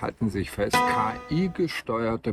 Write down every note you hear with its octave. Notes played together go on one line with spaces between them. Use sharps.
B3 B4